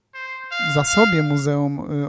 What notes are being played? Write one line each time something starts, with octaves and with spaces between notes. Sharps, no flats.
C5
F5
F5